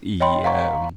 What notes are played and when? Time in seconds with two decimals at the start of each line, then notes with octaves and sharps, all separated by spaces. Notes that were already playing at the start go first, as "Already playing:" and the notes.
0.20 C#5 D#5 G5 B5 C6
0.44 F5 F#5 A#5 C#6